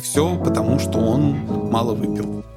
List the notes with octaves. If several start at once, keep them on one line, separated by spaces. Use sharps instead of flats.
F#2
E3 A3 E4
F#2
E3 A3 E4
A1
G#2 D#3 G#3 D#4
A1
G#2 D#3 G#3 D#4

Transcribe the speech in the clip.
все потому, что он мало выпил.